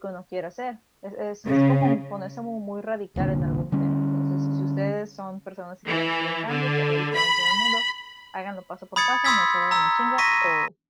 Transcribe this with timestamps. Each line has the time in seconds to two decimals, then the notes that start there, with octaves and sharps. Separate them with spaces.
1.48 C#3
3.16 E1 C2 A#2 D3
3.72 D3 G3 C#4
5.88 E3
6.50 D3
7.16 B5
8.96 B5 D#6 G#6 A6 C#7
9.24 B5 C6 D#6 E6 G#6 B6
9.71 A#5 E6
10.18 C#6 A#6 B6 D#7